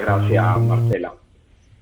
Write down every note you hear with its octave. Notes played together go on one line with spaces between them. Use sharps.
G#2
A2
A#2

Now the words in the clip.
gracias, Marcela.